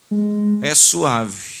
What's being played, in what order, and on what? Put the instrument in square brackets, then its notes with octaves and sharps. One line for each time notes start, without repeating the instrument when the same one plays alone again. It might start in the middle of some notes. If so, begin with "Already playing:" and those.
[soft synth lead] G#3